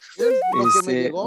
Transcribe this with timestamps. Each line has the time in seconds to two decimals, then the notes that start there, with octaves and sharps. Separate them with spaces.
0.20 A#4
0.31 C5
0.42 F#5
0.53 C#6
0.64 D#6